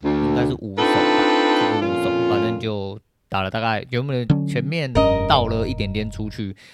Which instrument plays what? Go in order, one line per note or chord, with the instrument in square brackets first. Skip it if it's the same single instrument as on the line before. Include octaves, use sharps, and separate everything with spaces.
[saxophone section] D2
C4 D4 D#4 F4 A4 B4
F2 A#2 C#4 F4
[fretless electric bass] D3 F#3 C#4
[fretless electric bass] F1 G2 C#4 [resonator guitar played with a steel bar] A#4 D#5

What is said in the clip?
应该是五手吧，是不是五手？反正就打了大概原本前面倒了一点点出去，